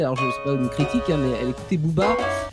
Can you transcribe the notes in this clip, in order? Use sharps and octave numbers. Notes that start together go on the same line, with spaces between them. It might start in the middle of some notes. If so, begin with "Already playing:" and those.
C#3 D#5 C#6
F#4 D#5
A#3 C4 B4 C5 B5 C#6
C#4 D#4 E4 F#5 D6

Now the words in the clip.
Alors, je sais pas une critique, hein, mais elle écoutait Booba.